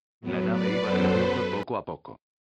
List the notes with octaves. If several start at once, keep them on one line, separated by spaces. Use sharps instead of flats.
A2 F#3 B3
B4 D5
F#2 F#3 B3 A4 C5
B4